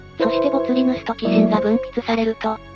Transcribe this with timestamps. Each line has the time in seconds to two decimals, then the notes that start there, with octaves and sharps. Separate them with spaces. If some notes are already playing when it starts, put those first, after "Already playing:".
0.20 E4 B4 C5 E5 C6
1.25 F#3 G#3 A#3 E4 D5 E5
1.58 C5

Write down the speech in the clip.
そしてボツリヌストキシンが分泌されると、